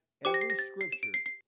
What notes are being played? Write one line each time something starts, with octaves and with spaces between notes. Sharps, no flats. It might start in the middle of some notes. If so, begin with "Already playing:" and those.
G4 C5 G5 D6
A#6
C7
A#6
A6
C7
E7
D7
C7
C7